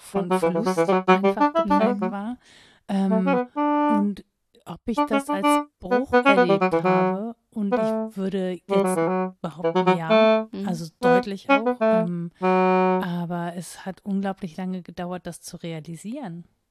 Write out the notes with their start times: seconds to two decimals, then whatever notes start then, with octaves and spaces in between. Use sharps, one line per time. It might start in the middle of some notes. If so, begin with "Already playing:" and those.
0.15 G3
0.30 F#3
0.42 E3
0.54 E3
0.66 F#3
0.77 E3
0.88 G3
0.92 F#3
1.08 F#3
1.24 G3
1.40 D4
1.55 E4
1.70 D4
1.80 A3
1.86 B3
2.01 F#3
3.10 A3
3.26 C#4
3.34 B3
3.57 D4
4.97 D4
5.12 C#4
5.29 D4
5.43 D4
5.91 B3
6.13 B3
6.26 C#4
6.37 B3
6.49 G3
6.61 F#3
6.72 E3
6.84 F#3
7.72 B3
7.76 A3
8.70 G3
8.83 F#3
8.96 E3
9.08 F#3
9.63 E3
9.75 F#3
9.87 F#3
10.10 A3
11.03 B3
11.49 C#4
11.65 B3
11.81 A3
12.43 F#3